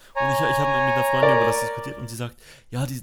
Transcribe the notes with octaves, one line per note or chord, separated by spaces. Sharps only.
C#5 G#5 A#5
A#4 D5